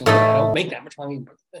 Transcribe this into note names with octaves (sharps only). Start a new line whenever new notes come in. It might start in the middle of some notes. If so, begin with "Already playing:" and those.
A2 A3 D#4 A4